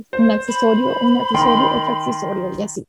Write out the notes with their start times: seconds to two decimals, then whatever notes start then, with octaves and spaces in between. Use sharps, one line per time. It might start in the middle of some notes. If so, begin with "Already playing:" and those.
0.13 C5
0.48 B5
1.34 D#3 G5 C6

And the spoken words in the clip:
Un accesorio, un accesorio, otro accesorio y así.